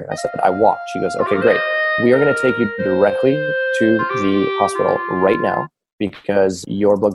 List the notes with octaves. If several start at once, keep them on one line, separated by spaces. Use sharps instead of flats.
D#5
F5
F4
G4
A#4
C5
D#5
A#4
C5
F4
G4
F4